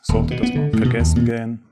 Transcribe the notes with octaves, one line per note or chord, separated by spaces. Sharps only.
D#1
B2
B3
D3
A2
B2
D#2
A#2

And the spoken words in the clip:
Sollte das mal vergessen gehen.